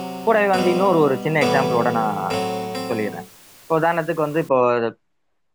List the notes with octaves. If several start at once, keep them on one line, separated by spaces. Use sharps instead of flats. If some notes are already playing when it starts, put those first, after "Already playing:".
Already playing: C3 F#3
B2 G3 C4
A2 E3 G3 B3
A2 F#3 C4
C4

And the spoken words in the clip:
கூடவே வந்து இன்னொரு ஒரு சின்ன எக்ஸாம்பிளோட நான் சொல்லிடுறேன். இப்போ உதாரணத்துக்கு வந்து இப்போ